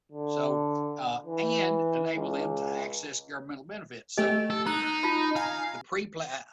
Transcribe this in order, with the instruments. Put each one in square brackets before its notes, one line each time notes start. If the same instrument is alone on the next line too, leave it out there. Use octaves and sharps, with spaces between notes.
[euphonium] D3
E3
C#2
[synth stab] A3 G4 [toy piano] D#5 G#5
[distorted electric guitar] A4
[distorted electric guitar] D#4 [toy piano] A#5 [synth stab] F#6
[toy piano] F4 A5 B5
[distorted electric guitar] F5 [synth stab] G#5 A#5